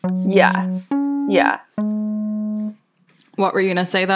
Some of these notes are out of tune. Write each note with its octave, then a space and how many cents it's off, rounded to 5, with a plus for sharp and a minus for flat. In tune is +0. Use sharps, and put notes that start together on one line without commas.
F#3 +0
C#4 +30
G#3 +40